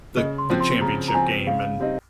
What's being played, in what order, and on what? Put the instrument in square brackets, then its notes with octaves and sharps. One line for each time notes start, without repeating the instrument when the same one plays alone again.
[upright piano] C#3 [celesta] D#5
[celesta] C6
[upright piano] F3 C4
[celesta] C6
[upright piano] C#3 [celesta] A#5
[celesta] A#5
[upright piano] F3 C4 [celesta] G#5
[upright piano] C#3 [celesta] F5
[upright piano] G3 C4 D#4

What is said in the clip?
the the championship game, and